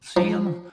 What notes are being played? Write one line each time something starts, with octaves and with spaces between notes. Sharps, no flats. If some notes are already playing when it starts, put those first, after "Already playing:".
F3